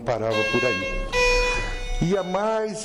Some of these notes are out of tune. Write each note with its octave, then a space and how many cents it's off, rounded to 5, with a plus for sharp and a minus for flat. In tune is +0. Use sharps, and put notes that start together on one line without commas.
C#5 -45
B4 +0
F#5 -10